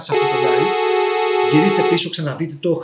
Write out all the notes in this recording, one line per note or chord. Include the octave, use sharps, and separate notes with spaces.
F#4 G#4 A4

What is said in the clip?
σε αυτό το live γυρίστε πίσω, ξαναδείτε το.